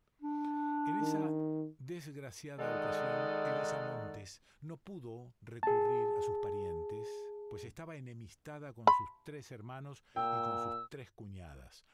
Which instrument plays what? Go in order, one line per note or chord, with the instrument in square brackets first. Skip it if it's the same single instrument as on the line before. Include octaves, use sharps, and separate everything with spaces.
[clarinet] D4
[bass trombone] D#3
[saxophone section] D#3 G#3 D#4 A4 D5 F#5
[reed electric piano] G#4 A5
[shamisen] B5
[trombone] A#2 [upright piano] G5 [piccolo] E6